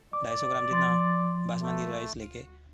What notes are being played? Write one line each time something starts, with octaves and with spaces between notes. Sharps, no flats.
D5 D6
F3 C6 A6
A3